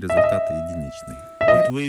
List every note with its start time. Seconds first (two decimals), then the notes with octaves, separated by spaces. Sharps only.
0.10 E5
0.17 D#5
0.24 E5
1.41 E5
1.48 D#5